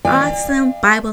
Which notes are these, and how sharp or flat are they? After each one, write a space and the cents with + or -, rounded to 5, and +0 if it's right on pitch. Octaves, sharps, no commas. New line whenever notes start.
D5 +30 F5 -30 G#5 -45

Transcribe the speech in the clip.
awesome Bible